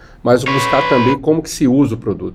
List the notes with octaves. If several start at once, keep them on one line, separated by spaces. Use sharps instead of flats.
B4 C#5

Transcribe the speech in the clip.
mas buscar também como que se usa o produto.